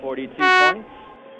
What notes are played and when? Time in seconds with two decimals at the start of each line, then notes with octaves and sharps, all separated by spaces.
0.41 F#4